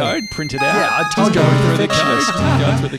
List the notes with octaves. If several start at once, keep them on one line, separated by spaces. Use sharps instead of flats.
C7
G#5 D#6
A3
C3 G3 G#3
C#5 D#5 E6
F#2 C3